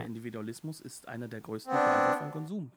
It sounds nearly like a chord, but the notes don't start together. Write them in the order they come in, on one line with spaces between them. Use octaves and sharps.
C4 B3 D4